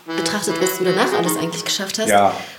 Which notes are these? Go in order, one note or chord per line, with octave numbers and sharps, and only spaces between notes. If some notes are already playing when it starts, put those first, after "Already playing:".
E3
E3
F#3
F#3
G#3
D#3